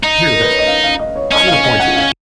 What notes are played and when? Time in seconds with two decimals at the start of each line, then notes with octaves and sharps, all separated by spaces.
0.03 D#4 D#5
0.34 A#4
0.43 B4
0.51 C#5
0.59 D#5
0.67 F5
0.84 F5
0.99 D#5
1.16 C#5
1.32 C#4 D#5
1.48 F5
1.64 D#5
1.80 F#5
1.96 F5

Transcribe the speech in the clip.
here's the thing I'm an appointee.